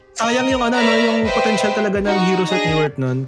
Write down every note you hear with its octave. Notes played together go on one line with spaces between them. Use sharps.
A#4 D#5
B4 C#5 D5 E5 A#5 F6
B4 C5 D#5 E5 G5
D#4 F#4
D4 G#4 D#5 A#6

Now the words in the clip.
Sayang yung ano, no, yung potential talaga ng Heroes of New Earth nun.